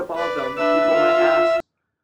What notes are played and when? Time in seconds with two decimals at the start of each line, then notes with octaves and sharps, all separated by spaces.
0.15 B4 D5
0.57 D4 B4 E5 E6
0.92 F4